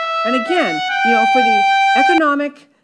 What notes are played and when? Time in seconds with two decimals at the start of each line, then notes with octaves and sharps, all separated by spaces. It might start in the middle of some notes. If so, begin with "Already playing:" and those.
Already playing: E5
0.49 F#5
0.90 G5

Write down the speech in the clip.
And again, you know, for the economically